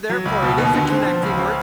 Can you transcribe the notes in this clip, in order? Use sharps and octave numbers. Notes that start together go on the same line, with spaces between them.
F#3
C#2
B2
D#2
D3
C4
F3
C#2
C#3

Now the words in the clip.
Therefore, it is a connecting word.